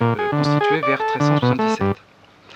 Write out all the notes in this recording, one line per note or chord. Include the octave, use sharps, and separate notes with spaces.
A#2
G#4
D3
D3
G#4
D5
A4
D3
B2
A3
G2